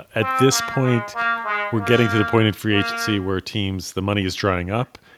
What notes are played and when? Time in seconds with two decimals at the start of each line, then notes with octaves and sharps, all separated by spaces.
0.20 C4
0.50 A#3
0.82 G#3
1.14 A#3
1.44 G#3
1.76 A#3
2.69 A#3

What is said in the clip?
at this point. We're getting to the point in free agency where teams the money is drying up,